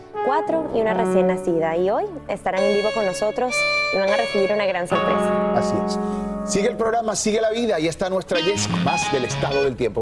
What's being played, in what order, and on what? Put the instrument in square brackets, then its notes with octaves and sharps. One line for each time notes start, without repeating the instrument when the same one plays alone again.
[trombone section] G#4
C2
F#3
[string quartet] C#5
D5
C#5
[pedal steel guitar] F#3 G#3 C#5
[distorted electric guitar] D#4
G#2
F2
G#5
G#3
C#3
B4